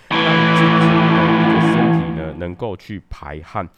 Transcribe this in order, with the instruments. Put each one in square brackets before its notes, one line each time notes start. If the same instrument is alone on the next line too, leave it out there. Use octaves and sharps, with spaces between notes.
[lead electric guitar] A2 E3